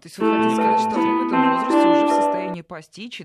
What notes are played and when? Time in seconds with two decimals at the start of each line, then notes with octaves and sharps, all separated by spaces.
0.21 A3 E4
0.58 B4 E5 A5
0.95 B3 E4
1.33 C4 B4 E5 A5
1.70 D4 E4
2.08 B4 E5 A5